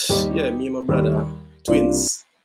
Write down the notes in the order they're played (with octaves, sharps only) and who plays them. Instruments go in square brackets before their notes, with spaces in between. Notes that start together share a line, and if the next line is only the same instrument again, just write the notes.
[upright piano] D#2 D#3 G3 D#4 G4
D#2 D#3 G3
C2 C3 G3 A#3 D4 F4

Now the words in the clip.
yeah, me and my brother, twins,